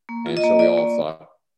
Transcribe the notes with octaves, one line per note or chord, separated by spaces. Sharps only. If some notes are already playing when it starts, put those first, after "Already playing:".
A#3
F4
D#5
A#3
F4 D5
A#3